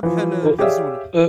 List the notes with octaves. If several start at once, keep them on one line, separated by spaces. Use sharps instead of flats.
E3 F3
G4 G#4 C#5 D5 E5 F5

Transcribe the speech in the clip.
بحال بحال أمازولو.